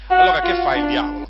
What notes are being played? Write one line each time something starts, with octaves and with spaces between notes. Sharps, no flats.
F#4 F#5
F4
D4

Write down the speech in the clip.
Allora che fa il diavolo?